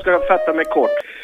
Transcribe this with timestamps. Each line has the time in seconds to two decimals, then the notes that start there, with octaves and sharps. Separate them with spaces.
0.12 C#5
0.36 D#5
0.59 D#5
0.83 D5